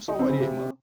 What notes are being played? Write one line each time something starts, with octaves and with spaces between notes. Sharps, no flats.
D#4
C4
C#3
C3